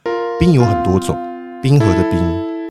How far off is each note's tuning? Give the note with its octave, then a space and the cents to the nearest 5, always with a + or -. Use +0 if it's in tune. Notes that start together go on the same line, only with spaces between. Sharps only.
F4 +0 A#4 +0
C4 -30 F4 -5 F5 +0
E4 +0 A4 +0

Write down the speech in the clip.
冰有很多种：冰河的冰、